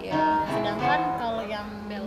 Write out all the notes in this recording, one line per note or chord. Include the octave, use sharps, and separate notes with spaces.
D#3 D#4 A#4
B2 D#3 C4 E4 F#4 G#4
E3 B3 C5 F#5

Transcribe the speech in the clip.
Iya. sedangkan kalau yang Belok.